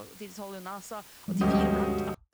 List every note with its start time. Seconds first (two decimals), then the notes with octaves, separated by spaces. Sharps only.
1.28 F3 G3 G#3
1.41 D2 G2 B2 C#4 G4 D#5